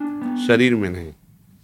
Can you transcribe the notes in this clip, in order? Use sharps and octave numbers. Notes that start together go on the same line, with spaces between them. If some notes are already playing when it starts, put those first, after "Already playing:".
Already playing: D4 G#5
B3